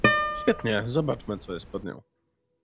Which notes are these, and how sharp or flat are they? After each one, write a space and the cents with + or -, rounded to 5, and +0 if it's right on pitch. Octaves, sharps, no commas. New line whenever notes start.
D5 +45